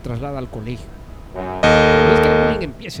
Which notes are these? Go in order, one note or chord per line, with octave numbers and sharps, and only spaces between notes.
F#2
D#2 A4 A#4 D#5